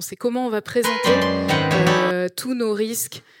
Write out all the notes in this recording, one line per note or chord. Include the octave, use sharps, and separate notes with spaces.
A#4 B4 G#5 C6
F#2 G#3 D5 G5 B5 C6
C6
G#2 D#3 C4 B4 F#5 G5
E2 G4 C#5 E5
C#4 D#4 E4 G4 A4 D5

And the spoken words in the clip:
C'est comment on va présenter tous nos risques,